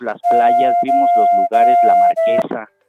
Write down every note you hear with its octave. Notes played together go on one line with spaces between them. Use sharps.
F5
F5
F5
E5